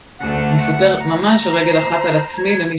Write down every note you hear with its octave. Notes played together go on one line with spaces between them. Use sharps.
D2 A3 F#5
A#5
C5
G#6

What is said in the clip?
אני אספר ממש רגל אחת על עצמי, למי